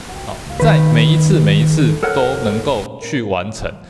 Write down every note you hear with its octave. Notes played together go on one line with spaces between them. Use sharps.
D#3 B4
A4 A#4 C#5 F#5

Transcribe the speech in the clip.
好，在每一次每一次都能够去完成，